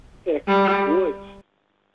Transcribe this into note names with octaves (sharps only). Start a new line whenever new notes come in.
G3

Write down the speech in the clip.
thick woods.